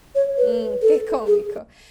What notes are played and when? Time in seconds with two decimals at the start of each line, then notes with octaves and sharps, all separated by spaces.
0.15 C#5
0.38 B4
0.82 A4
1.27 G#4